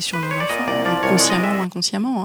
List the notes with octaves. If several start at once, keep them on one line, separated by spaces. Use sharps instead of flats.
B4
C5
C#5
D5
A#2 D#5
C2 D5
F3 D5
C2 C#5
G#3 D5
D#5
G#3
E5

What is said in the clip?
sur nos enfants, inconsciemment ou inconsciemment.